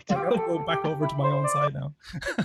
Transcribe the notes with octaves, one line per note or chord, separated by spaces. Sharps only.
F4
G4
A4
G4
E4
C5
D5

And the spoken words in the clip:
I have got to go back over to my own side now.